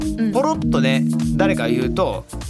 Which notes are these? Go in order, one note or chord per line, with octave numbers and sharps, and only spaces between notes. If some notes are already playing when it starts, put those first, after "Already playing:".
Already playing: D#3 G#3 D#4
D#3 A#3
D#4
F4